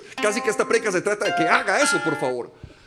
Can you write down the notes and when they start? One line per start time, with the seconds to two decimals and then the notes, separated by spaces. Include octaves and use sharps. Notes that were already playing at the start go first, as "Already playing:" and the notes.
0.18 C4
1.25 C5 F5
1.81 D4 G#5 F6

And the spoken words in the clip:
casi que esta preca se trata de que haga eso, por favor.